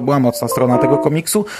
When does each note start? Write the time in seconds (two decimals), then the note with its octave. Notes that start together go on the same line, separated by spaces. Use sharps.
0.25 D5
0.48 A#4 C5 C6
0.72 D#4 F#4 C5 E5 A#5 D#6